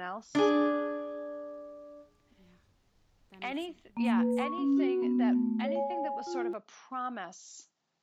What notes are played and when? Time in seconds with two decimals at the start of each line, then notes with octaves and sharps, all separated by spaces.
0.35 D4 G#4
3.97 A#3
4.18 B4
4.40 C#6
4.58 C#4
4.77 F#4
5.02 B3
5.34 A3
5.64 C#5
5.75 G#5
6.27 F4